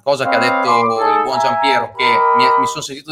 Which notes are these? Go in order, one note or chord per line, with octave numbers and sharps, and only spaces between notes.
C4 B4 C#5 D#5 F5
B5 C6 D6
D#4 G#4 A4
E5 G#5 A#5
G4 A#4 D#5 B5